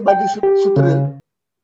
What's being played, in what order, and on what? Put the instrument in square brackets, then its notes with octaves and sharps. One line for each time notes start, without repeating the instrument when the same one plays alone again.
[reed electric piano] G5
G4
C#3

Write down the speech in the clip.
baju sutera